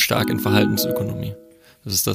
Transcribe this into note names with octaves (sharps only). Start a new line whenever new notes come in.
G#3 B3 D#4 F#4
G#3 B3 D#4 F#4
A3 E4 B4 D#5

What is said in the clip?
stark in Verhaltensökonomie. Das ist da